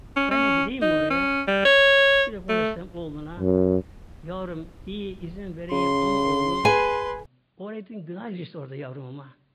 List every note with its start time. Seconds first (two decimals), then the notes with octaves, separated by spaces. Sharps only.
0.16 C#4
0.31 C#4
0.82 D#4
1.10 C#4
1.47 G3
1.65 C#5
2.49 A3
3.40 F#2
5.72 C#3 C6
6.65 G#4 B4 G#5